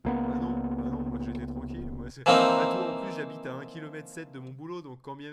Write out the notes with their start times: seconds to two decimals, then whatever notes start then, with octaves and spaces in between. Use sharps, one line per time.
0.05 C#2 A#3 B3
2.26 E3 F3 A#3 C4 D#4